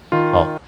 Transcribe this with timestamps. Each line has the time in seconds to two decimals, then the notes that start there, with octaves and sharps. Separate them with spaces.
0.12 D#3 F4